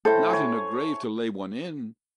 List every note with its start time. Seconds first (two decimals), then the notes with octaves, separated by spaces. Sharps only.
0.05 A2 A4 C5
0.30 C#5 G#5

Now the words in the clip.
Not in a grave to lay one in,